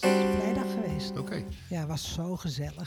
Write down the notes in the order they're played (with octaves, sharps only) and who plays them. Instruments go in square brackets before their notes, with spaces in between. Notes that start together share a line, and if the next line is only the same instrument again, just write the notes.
[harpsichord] G3 C4 D4 F#4